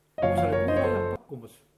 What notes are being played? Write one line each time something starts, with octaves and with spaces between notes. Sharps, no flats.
D#5
F#1 F#2 F3 C#5 F5
C#5 F5
A#4 C#5
C5 D#5
C#5
A4 C5